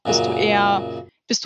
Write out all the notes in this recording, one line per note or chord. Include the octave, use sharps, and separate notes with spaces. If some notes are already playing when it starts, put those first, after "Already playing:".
F#2 A#2 C#3 F#3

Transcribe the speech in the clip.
bist du eher, bist